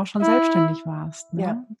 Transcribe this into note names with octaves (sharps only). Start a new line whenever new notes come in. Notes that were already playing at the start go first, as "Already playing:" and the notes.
E4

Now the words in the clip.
auch schon selbstständig warst. Ne? Ja,